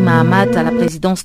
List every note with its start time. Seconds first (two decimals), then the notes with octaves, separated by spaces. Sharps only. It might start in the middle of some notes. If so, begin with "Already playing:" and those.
Already playing: B2 A#3 B4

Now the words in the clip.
Mahamat à la présidence